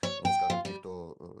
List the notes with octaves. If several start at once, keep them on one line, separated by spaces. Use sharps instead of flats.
C#5
G5
F4
G3